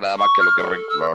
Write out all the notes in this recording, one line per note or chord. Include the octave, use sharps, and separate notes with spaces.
C#6
F6
A4
E6